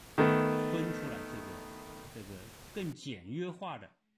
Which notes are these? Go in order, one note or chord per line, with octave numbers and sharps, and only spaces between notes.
D#3 A3 B3